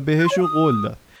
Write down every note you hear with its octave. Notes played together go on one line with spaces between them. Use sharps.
F#6
C6
C#5
F5
D#6